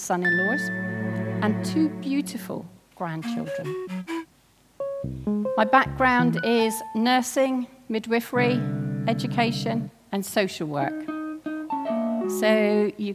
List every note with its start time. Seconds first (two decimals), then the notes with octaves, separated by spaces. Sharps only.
0.25 A2 F#3 A6
3.23 A#3
3.46 C#5
3.64 F#4
3.88 F#3
4.07 E4
4.80 C#5
5.04 C2
5.27 G#3
5.45 C5
5.86 C#2
6.19 E3
6.37 F#6
6.59 A5
8.35 C2 D3
10.82 D#4
11.08 D#4
11.46 D#4
11.70 C#4 A5
11.85 A#3 B3 D4 D#5 E5
12.21 G#3 F#4